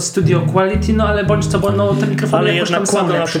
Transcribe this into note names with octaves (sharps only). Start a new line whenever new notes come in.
A#2 D3 D#3 A#3
D#2 G3
D#1 G#2 D#3
G#2
D3 B3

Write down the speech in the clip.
studio quality, no ale bądź co, bo no, te mikrofony Ale jednak kładą na to